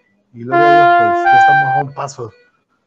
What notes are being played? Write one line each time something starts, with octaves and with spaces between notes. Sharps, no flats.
F4
G5